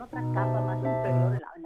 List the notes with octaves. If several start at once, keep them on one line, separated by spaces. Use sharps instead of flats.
B2 D#4
G4 C5 E5 A5
D#4
G4 C5 E5 A5
B2 B3